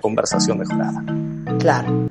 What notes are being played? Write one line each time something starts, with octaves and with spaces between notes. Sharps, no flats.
D#3 F#3 A3 D#4
D#3 A3 E4
D#3 A3 E4
B2 F#3 C4 D#4 A4
B2 F#3 C4 D#4 A4